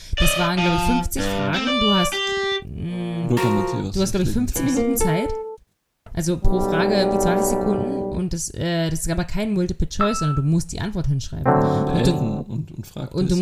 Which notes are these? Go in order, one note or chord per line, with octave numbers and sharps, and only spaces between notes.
D5 D#5
F3
G2
C4
D5
G4
A#2
F3 F#4 A#4
E3
A#3
A4
B1 G3
E6
D3 F#3 A3 C4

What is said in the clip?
das waren, glaube ich, 50 Fragen. Du hast, mh, Lothar Matthäus. du hast, glaube ich, Klingt 15 fest. Minuten Zeit. Also pro Frage irgendwie 20 Sekunden und das, äh, das ist aber kein Multiple Choice, sondern du musst die Antwort hinschreiben. Und dann kommt Und du- Elton und, und fragt Und du dich.